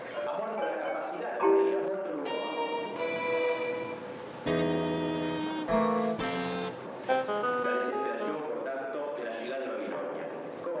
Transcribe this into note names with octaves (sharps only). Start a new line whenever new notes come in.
D5
C#5 G#5
C#5 G5
E4 G4 A5 A#5 D6
A#4
E4 B4 D7
E2 D#4
E3 A3 A#3
C4 A4 F5
C4
G#3
B3
B3
G#4
G#3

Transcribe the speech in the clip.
Ha muerto la capacidad de reír, ha muerto el humor. La desesperación, por tanto,